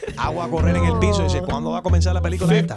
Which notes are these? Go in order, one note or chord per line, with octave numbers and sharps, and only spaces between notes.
D2
B2
E1 F2
A#3
E2
E3